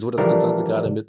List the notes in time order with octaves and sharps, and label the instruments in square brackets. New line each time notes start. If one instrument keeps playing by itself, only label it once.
[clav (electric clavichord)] E3 F3 G3 D4 A4 A#4